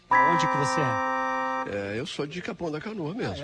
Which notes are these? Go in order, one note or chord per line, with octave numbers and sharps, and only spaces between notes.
C4 A#5 B5 D6 G#6 B6